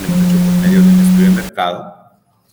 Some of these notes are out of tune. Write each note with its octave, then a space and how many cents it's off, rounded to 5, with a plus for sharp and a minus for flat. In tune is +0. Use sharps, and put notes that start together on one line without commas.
F3 +35
F#3 -10